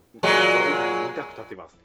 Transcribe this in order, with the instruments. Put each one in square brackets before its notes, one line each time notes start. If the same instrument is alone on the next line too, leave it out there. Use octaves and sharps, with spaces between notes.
[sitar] A#2 F#3 G#3